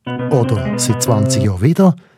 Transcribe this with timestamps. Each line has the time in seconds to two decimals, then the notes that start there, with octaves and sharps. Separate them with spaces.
0.06 B2 B3
0.19 B2 B3
0.31 B2 B3
0.44 C3 C4
0.56 C3 C4
0.65 G#3
0.73 B2 B3
0.89 B2 B3
1.06 C3 C4